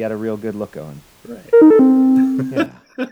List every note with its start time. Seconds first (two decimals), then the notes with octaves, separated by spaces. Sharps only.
1.53 A#4
1.62 D#4
1.70 A4
1.79 C4